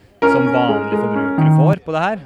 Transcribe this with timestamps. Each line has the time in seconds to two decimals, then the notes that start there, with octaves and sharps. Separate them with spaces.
0.22 C#4 A#4
0.46 C#4
0.69 G#3
0.92 G#3
1.15 C#4
1.38 D#3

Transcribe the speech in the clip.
som vanlige forbrukere får på det her.